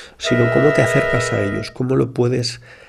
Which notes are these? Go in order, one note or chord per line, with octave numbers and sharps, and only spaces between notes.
G#4 A#4 B4 D#5 E5